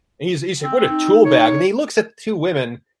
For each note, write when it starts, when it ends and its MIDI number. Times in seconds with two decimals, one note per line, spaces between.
0.63 1.20 60
0.89 1.60 63
1.25 1.65 73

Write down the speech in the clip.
and he's he's like, "What a tool bag!" And he looks at the two women,